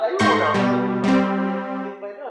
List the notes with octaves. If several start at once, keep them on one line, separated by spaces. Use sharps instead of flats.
G#2 A3 C6 C#6 G6 A#6
B2 G3
G3 C4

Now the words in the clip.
I even wonder, I see some people and say, man, they, by now